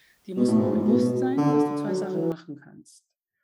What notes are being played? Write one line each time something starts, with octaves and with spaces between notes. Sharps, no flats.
B2
A2
G#2
A2
B2
D3
F#3
E3